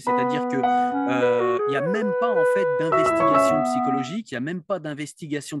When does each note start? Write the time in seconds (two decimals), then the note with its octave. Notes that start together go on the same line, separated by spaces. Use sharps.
0.07 B3 B4 B5
0.63 B3 F#5
0.92 C#4
1.21 B4
1.40 F#4
1.59 G#4
1.78 C#5
1.86 B4
1.94 G#4
2.01 B4
2.35 B4
2.92 F#4 E5 E6
3.06 E4 E5 E6
3.20 E4 C#5 C#6
3.30 C#4 E5 E6
3.49 B3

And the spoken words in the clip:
C'est-à-dire que euh, il a même pas en fait d'investigation psychologique, il y a même pas d'investigation